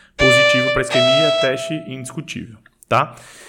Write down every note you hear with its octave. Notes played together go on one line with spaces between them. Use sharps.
D5
E5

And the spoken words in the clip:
Positivo para isquemia, teste indiscutível, tá?